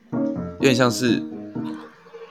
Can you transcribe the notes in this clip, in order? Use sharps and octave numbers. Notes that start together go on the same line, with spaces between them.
D#3 A#3 C#4
F2
D#3 A#3 C#4
G#2
D#3 A#3
G#2
D#3 A#3